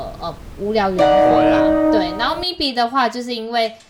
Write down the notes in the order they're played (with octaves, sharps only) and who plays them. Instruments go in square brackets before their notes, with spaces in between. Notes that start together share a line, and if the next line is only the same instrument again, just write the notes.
[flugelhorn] D#4 [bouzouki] D5 F#5